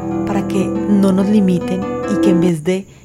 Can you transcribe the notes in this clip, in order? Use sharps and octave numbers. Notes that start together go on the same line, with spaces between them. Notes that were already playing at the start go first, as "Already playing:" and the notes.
Already playing: E2 B2 G3
D4 F4
C4 E4
B3 D4
A3 C4
B3
B3
B3 D4
C4 E4
A3 C4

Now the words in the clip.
para que no nos limiten y que en vez de